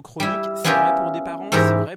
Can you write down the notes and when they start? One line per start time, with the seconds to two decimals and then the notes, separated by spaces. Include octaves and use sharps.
0.20 G3 E4
0.64 B3 C#4 E4 F4 G4 A#4
1.52 E2 G#2 E4 G4 A#4 A#5